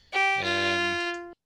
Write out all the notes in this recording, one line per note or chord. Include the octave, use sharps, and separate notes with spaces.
G4
F4